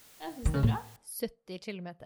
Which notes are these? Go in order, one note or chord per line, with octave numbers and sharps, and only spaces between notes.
D#3
C#3
A2